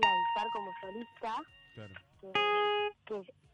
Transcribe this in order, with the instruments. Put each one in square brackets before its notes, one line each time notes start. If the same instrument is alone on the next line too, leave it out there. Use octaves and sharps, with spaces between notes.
[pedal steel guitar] A#5
G#4